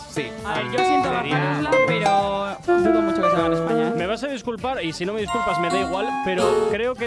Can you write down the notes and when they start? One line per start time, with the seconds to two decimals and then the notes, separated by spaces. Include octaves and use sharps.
0.16 A3
0.55 B2
0.78 F#4
1.03 F2
1.31 D3
1.72 C5
1.88 E3
2.06 G5
2.68 F4
2.85 E4
3.23 D5
3.36 E3
3.68 A#3
5.28 F5 A#5 C6
5.70 C4 F#4
5.99 G#5
6.38 A#3 F#4 G#4 A4 D#5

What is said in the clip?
Sí. A ver, yo siento Sería, vamos. pero dudo mucho que se haga en España. ¿eh? Me vas a disculpar, y si no me disculpas me da igual, pero creo que